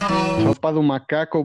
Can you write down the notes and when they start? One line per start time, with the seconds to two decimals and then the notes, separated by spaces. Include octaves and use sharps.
0.01 G3
0.08 E3 F#3
0.37 A2